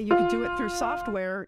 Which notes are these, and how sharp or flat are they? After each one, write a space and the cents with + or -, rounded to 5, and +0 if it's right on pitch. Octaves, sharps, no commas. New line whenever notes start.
F4 +5